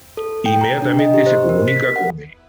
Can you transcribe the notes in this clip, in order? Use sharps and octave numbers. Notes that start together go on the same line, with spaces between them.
A4
G5
A#5
D4
D#5
G4
C5
A#4
B6
F#5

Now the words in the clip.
e inmediatamente se comunica con el